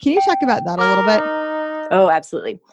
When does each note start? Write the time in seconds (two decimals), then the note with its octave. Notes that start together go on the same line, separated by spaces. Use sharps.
0.17 G5
0.79 A#4 D6 F6
1.15 D#4